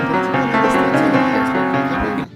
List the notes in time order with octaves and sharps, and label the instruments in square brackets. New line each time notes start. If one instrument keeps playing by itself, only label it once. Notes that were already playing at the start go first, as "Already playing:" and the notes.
Already playing: [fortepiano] A#2 A#3 D#4 [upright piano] C4 C#4
[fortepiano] F#3
[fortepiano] C#2 [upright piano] C4
[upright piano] A#3
[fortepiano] A3 [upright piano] C4
[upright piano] C4
[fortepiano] F#3 [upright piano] C#4
[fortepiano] C#3 [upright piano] D#4
[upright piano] C#4
[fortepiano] C#2 [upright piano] C4
[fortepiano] A3 [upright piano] C4
[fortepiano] F#3
C#3
F2